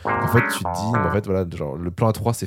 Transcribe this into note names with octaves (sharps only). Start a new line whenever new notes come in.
G#1 G#2 C3 A#3
F#3 G#3 A3 C#4 D4
F2
B1 D3